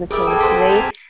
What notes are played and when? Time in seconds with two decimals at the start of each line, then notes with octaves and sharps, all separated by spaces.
0.11 G3 G#4 A#4 D5 E5 D#6
0.27 B2 A4 G5 A5 D6 G#6
0.41 D4 C5 F#5 B6
0.57 D#7
0.73 C4 F5 G#5 A#5 A6 F7